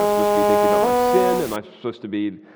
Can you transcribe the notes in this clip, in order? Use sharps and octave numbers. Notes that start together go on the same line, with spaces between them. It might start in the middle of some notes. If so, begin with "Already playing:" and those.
Already playing: G#3
B3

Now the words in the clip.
Am I supposed to be thinking about my sin? Am I supposed to be